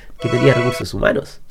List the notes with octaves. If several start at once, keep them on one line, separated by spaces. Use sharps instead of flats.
B4 E5 C#6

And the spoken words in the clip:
que tenía recursos humanos.